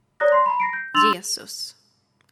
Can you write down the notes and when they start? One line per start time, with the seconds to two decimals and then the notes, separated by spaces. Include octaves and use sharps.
0.20 C#5 D5 A#5 D#6 F#6 A#6
0.32 C6 C7
0.46 A#5 B5
0.60 A#6 C7 D7
0.73 G6
0.94 D4 C6 E6 A6 F7 F#7